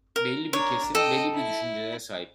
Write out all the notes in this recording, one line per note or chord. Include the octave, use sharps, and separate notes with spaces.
A#4
D4 A#4 C#5
A4 D#5 G5
E4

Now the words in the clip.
belli bir kesim belli bir düşüncelere sahip.